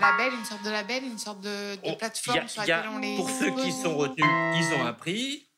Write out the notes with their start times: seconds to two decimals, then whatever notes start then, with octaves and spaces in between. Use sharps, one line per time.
0.03 A#5 C#6 D#6 F6 G#6 B6
2.88 C4
4.22 E3 E5 A#5 C6